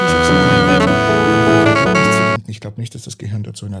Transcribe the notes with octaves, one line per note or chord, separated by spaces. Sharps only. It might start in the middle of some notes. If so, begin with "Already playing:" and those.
Already playing: B3
E2
D3 F#3 C#4
E2
D3 F#3 C#4
A3
A2 B3
E3 A3 E4 G#4
A2
E3 A3 E4 G#4
A2 D4
C#4
F#3 A3 B3
C#4
A2